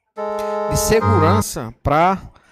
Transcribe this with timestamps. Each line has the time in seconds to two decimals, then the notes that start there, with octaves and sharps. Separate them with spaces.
0.17 G#3 A4
1.00 G2 G#4 A#4 C5